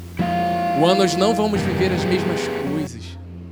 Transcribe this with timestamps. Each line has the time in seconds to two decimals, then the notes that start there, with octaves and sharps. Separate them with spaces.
0.19 F3 G#3 A#3 E4 F5
1.55 E2 G2 C3 E3 A#3 G4
1.97 B3 G4 G#4
2.67 F#3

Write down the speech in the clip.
O ano onde não vamos viver as mesmas coisas.